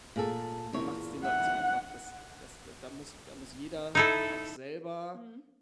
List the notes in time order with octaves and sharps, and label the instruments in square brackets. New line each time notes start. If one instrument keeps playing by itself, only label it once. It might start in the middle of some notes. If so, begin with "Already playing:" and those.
[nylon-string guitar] A#2 G#4 A4
E2 A#2 C#5
[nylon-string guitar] E5 [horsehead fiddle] F#5
[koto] D#4 E4 A4